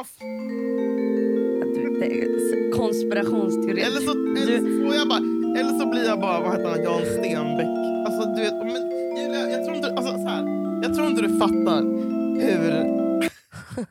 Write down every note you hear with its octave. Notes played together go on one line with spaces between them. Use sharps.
A3 C5
C4 C5
A#4
C4
A3 G4
A3 A4
C4 A#4
F4
A#3
A#3
F4 A#4
F4 A4
F4 A4
A3 A#4
A3
A3
E4
A3
A3
C4 A4
C4
E4
A3 G4
A3
E4
A#3
A#3
E4
E4 F5
A#3 G5
A#3 E5
G3 D5
F4
A4
F4
F4 A#4
G3
A#4
F4
A#3 E5
F4 F5
F4 G5
F4 E5
F4
F4
F4
F4
F4
F4 C5
A#3 D5
F4 D5
G3 E5
G3
F4
G3
D4
G3
E4
E4
A3
E4
A3
C5
A3
C4
E4
E5
E4
C5
G3 D5
C4
E5
G3
E4